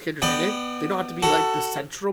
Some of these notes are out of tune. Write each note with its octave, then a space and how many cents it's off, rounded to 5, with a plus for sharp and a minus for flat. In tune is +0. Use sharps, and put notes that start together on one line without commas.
B3 +0 D5 +35 G5 +0
F#4 +20 A4 +15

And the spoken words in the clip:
characters in it. They don't have to be like the central